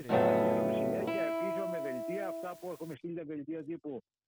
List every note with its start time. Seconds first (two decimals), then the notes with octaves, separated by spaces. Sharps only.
0.09 F2 A2 C#3 F#3 A3 B3
1.07 E4